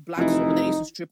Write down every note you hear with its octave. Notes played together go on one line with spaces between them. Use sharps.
F1 E3 D#4 E4